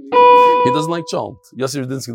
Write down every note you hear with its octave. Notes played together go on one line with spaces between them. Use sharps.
B4